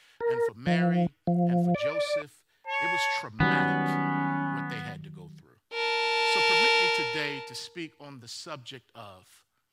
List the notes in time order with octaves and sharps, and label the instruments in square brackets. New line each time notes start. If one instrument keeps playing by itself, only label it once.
[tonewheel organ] A#4
F3
F3
D5
[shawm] C#5 [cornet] A5
[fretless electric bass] D#3 F#3 G3 [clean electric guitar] B3 [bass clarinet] C#4
[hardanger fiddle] A#4 A5